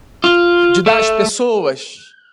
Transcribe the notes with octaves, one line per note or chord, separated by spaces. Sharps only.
F4
A3